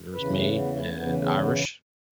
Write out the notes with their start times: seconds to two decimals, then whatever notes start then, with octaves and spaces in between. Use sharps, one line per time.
0.13 E2 C#3 E3 B4
0.34 A3
0.55 B3
0.75 A3
0.96 E2 C#3 E3 B3
1.13 A3
1.23 B3
1.39 B3